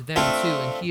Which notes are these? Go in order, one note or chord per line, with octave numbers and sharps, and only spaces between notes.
A3 C4 D4 F4